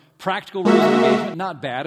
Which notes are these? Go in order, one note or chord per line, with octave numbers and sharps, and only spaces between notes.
G#3 A#3 F#4 E5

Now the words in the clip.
practical rules of engagement, not bad.